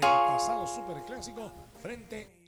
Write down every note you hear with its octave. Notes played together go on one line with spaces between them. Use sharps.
F4 G#4 C#5 C#6